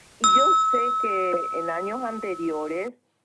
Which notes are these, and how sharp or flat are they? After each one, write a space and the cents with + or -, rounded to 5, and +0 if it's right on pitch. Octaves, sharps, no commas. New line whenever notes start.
E6 -30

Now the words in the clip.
Y yo sé que en años anteriores,